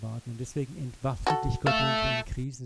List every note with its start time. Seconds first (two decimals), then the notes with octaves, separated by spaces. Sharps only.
1.27 F#4 G#4 A4
1.67 A4 E5 F5